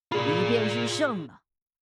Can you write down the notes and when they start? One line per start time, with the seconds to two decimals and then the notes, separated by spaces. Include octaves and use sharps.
0.12 F4 G#4 D5 B5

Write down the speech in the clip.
你便是胜了，